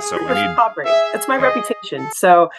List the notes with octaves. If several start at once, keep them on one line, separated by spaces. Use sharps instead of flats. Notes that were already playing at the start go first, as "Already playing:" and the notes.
Already playing: G#4
F5
G#4 E5
D#5
A4